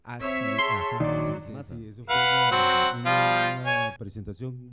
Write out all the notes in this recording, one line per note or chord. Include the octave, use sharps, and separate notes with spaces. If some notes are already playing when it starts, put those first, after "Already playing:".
C4 C#5 E5
G#4 A5 C6
A#1 D#3 F#3 D5
B4 F5 F#5
F#3 C4 F#5
F3 G3 F4
C#5 G#5